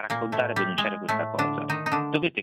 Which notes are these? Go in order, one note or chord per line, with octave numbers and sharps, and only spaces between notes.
A#2 A#3
A2 A3
G3
G#3
A2 A3
D3 D4
D#3 D#4
D#4
D3 D4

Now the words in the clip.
raccontare e denunciare questa cosa. Dovete